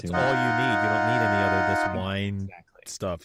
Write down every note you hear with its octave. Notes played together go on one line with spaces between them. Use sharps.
D#4 F4 D#5 F#5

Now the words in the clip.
That's it. all you need. You don't need any other this wine Exactly. stuff.